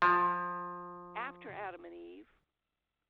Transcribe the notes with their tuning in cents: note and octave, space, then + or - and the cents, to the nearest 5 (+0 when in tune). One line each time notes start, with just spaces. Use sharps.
F3 +15